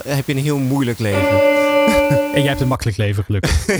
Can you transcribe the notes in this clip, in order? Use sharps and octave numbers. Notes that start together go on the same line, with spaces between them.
D4 C#5